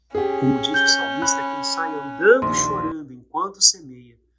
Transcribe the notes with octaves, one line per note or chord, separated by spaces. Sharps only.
C#4 G4 G#4
G6 G7
B5 F#6
A#1 D#2 C6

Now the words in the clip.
Como diz o salmista, quem sai andando e chorando enquanto semeia,